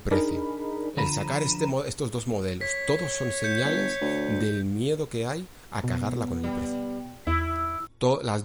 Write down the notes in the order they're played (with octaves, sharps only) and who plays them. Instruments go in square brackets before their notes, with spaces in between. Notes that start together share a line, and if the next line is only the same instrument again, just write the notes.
[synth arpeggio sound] D4 D#4 G#4 A#4 B5
D3 F3 A#5 B5 D#7 E7
[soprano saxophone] C#5 [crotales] B6
[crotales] G6 C#7
[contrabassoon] G1
D2
[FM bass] B2 [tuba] B3
[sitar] G3
[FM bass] E2 [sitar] E4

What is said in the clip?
precio, el sacar este, estos dos modelos, todos son señales del miedo que hay a cagarla con el precio. las